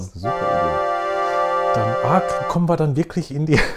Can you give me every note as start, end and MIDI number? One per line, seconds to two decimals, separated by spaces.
0.25 2.51 53
0.25 2.51 67
0.25 2.51 74
0.25 2.51 77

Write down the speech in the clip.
Das ist eine super Idee. Dann ah, kommen wir dann wirklich in die,